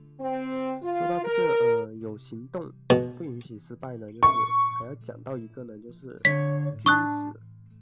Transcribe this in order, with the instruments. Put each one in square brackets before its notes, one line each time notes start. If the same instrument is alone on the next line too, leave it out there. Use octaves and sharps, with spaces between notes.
[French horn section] C4
F4
A#4
[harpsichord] B2
[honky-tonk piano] C#6
[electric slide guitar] D3 C#5 [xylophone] B6
[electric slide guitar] D4 A5 [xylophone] C#6 D#6 F#6